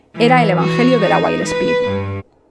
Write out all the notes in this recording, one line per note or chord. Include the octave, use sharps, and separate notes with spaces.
E3
F#4
D#4
B4
G2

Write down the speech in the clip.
era el Evangelio del agua y el Espíritu.